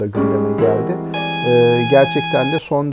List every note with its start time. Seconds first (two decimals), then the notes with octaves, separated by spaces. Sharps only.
0.15 G3 G#3 C#4 G#4 D5
0.58 E3 C4 E4 F#4 A#4
1.14 D5 G#5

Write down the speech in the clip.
da gündeme geldi. E, gerçekten de son